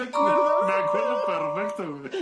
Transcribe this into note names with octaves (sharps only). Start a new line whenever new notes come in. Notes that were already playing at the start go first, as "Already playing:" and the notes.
D5 A#5 B5 C#6 D6